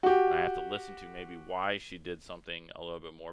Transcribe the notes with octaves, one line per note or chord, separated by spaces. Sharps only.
F#4 G4